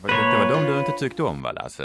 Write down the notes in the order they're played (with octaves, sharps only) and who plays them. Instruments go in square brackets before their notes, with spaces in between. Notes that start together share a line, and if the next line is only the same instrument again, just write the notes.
[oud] A#2 A#3 [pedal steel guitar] B4 C#5
[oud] F4